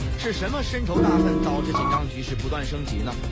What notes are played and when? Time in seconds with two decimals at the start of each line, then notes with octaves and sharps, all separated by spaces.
0.94 G#2 F#3 A#3 E4
1.75 C#6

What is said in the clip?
是什么深仇大恨导致紧张局势不断升级呢？